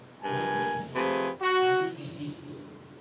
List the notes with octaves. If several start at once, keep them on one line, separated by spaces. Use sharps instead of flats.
G2 A#4 G#5
C3 F3 A3 G#4 B4
F#4